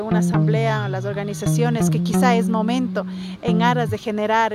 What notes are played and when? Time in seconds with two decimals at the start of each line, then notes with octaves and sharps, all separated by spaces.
0.11 F3
0.34 D#3
0.56 C#3
0.79 B2
0.87 C#3
0.95 B2
1.12 D#3
1.46 D#3
1.80 F3
1.89 D#3
1.98 F3
2.14 F#3
3.48 F3
3.71 D#3
3.89 G#2